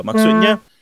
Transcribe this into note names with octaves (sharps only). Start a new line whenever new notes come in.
A3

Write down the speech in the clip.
Maksudnya